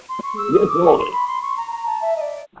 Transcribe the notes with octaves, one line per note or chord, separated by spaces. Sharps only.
C6
C#6
E6
D#6
D6
C#6
C6
B5
C6
C#6
A#5
A#5
A5
E5
D#5
D5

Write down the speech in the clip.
Yes, Lord.